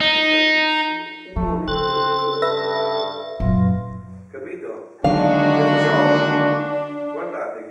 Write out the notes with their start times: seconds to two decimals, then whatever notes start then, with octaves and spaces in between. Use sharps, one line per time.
0.01 D#4
1.36 F3 A3
1.68 C#3 C4 A4 F#6
2.42 G2 B4 E5 A#6
3.40 F#2 A#2 F4
5.04 D3 D#3 F#3 G#3 A#3 D4 F#4 F5